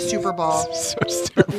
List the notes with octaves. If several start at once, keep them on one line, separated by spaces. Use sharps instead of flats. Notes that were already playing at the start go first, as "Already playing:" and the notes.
Already playing: F4 C5
E5
F5
E4 B4 F5
E5
D5
F4 A4 C5 E5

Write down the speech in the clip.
Super Ball, so but